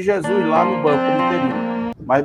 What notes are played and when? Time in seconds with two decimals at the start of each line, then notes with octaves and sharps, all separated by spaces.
0.24 A#3 D4
0.56 F3
0.87 C4 D4
1.19 F3
1.50 A#3 D4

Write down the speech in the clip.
Jesus lá no banco, como interino. Mas